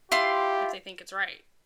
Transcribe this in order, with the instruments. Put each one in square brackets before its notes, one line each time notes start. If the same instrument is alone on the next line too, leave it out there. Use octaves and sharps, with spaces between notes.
[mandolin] E4 F4 C6 [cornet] G4